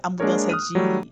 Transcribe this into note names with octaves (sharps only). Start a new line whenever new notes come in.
G#3 A#3 D4 G#4 A#4 C#5
D#6 F6 F#6 D#7
F#3 G3 A3